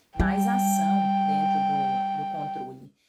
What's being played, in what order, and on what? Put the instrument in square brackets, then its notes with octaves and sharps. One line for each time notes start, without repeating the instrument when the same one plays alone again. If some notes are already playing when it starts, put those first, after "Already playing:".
[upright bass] G3 [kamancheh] G5